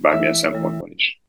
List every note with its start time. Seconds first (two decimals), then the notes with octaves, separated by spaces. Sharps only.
0.11 E3 A3 E4 A4 C#5 E5
0.51 E3 A3 E4 A4 C#5